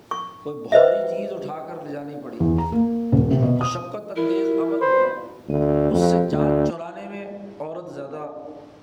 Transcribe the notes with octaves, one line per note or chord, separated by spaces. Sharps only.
C#6
B4 C5 D#5 E5
E2
A#5
A#3
D#1
C3
B2
D#6
E4 A#4
B4 C5
D2
F2
D2